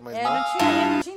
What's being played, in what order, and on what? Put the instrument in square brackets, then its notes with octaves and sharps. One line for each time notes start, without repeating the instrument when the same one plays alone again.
[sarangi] F5 [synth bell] G#5 D#6 E6
[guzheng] G2 [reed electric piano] E4 F4 A5